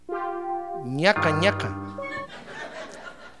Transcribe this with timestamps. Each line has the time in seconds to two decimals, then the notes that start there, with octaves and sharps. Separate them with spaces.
0.09 F4 G4
1.16 G2 D#3 G3 F4
1.98 C#5 C#6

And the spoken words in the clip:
ñaca, ñaca.